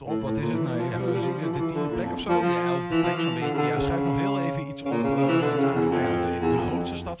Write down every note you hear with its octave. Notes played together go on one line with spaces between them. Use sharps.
A2
A2
A#2
E3
E3
F3
F3
G3
F3
G3
F3
E3
F3
E3
D3
A#2
F2
F3
F3
E3
F3
E3
D3
C#3
D3
C#3
C#3
A#2
C#3
C#3
E3
D3
C#3
E2
F2
E2
F2
F2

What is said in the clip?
op, wat is het nou even, zie ik, de tiende plek of zo? De elfde plek zo'n beetje, ja. Schrijf nog heel even iets op eh, naar nou ja, de, de grootste stad